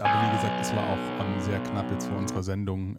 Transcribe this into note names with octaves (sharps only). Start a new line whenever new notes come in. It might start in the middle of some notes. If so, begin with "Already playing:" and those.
B1 G#5